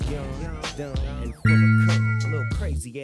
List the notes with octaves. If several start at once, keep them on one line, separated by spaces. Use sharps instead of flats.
A2 F6 B6 C#7